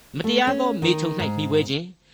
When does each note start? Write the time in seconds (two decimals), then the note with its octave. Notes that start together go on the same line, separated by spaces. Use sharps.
0.24 A3
0.47 C#4
0.82 D#3
1.20 G#2